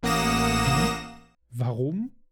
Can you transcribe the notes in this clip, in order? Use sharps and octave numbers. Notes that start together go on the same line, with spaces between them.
A1 A#3 F#5 D#6 A#6 E7